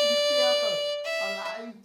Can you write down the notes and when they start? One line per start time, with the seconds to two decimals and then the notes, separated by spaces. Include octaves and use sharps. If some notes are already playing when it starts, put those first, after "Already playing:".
Already playing: D5
1.05 E5